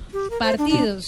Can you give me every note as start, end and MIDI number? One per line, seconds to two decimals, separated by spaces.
0.13 0.30 67
0.30 0.38 70
0.43 0.53 72
0.58 0.69 62
0.70 0.83 62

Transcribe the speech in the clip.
partidos.